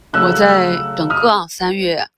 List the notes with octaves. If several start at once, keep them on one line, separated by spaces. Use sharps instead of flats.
C#3 F#3 A3 E6 F#6
D#6 F6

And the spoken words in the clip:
我在整个啊三月。